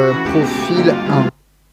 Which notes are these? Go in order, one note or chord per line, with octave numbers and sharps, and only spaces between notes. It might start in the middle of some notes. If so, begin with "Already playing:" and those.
Already playing: F#4
C#3 E3
C#2 G4
B2 G#3
D2
D3 F#3 A#3 D#4
G2 F4
E3 G#3 C4 E4